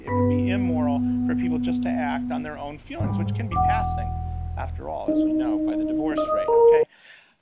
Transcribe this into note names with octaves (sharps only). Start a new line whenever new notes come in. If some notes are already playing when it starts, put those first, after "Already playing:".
G2 B3 B4
G#2 G3
G#2
E1 F#5 D6
D#4
D#5
A#4